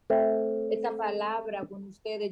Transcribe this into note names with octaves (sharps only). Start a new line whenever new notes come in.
A3 C4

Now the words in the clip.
esta palabra con ustedes.